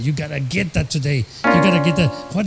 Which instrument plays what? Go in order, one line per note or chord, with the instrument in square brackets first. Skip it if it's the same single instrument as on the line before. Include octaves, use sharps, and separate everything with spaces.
[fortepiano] A#3 D4 [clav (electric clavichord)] C#4 F4